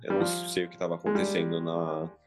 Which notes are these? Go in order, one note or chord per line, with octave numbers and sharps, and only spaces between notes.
G3
F3
G#3
G3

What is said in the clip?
Eu não sei o que estava acontecendo na,